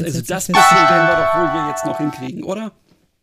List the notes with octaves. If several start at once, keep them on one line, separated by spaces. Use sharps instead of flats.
E5 F#5 G5 A5 C#6